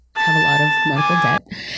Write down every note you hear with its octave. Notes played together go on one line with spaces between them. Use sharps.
A5
G#5 D6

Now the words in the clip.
have a lot of medical debt